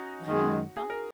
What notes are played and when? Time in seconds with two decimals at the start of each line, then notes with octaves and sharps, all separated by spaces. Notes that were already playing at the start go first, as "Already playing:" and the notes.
Already playing: C#4 D#4 F#4
0.26 F#2 D#3 G#3
0.77 G#4
0.90 A#4